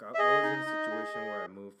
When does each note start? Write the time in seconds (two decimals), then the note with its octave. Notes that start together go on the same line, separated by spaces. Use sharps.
0.15 E5
0.19 G#4 D#5
0.43 D#4
0.66 D#4
0.90 G#4
1.13 G#4